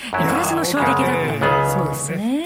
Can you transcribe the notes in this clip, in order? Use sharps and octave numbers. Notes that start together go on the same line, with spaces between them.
F#2 F#3 E4
F#2 C#3 G#3
C#2 C#3 F#3 B3 G#4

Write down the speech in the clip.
プラスの衝撃だったということですね。